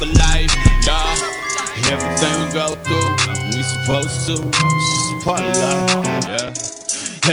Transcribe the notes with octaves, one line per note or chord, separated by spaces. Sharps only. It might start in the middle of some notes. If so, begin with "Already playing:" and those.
D2 D#3
C3 C6 A#6 C#7
G4 F#5 C6 C#6 A6 C7
B6
D6 G#6 C7
E2 C4 G#4 D5
G2 C3 C5
F#5 G5
E2 B2
F1 D#3 C6
F#3
C3 A3